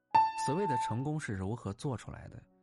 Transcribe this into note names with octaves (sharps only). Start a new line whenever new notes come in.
A5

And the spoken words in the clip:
所谓的成功是如何做出来的，